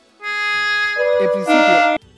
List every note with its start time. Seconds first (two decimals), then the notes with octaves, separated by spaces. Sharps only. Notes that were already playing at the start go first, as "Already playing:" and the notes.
0.22 G#4
0.97 B4 D5
1.48 D4 D#4 F5